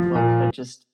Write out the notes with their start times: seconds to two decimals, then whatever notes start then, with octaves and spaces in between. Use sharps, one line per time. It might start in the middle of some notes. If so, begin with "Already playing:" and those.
Already playing: F3
0.15 A#2